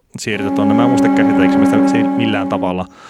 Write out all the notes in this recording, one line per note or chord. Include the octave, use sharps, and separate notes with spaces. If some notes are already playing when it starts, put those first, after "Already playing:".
G3 C#4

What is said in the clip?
siirtyi tuonne, mä en muista käsitelläänkö sitä millään tavalla,